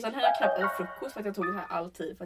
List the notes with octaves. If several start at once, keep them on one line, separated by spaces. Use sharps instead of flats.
E5 F5 G5 G#5
C#5 D#5 G6
B5 C#6 F6 F#6 A#6
D6 D#6 A6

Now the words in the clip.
Sen hade jag knappt ätit frukost för att jag tog så här all tid för